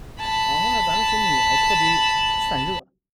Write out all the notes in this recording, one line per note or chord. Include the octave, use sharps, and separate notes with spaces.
A5 B5